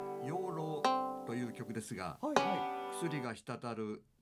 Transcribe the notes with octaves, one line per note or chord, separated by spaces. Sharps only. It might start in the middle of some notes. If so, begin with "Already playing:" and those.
Already playing: D3 G3 B3 E4
C4
G3 B3 C#4 D4